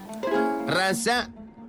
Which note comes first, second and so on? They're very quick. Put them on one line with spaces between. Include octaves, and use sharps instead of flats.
C5 E4 G#4 C#4